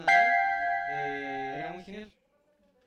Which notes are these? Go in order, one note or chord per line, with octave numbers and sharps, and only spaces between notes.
F5 G5 G6 G#6 B6 C7